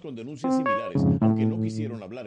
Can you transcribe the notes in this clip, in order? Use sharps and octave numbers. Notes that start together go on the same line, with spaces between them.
C4
C#5
F2 G#2 C#3
A2